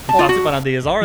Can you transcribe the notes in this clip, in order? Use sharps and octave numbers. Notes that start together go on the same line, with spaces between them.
A5
F4
F#4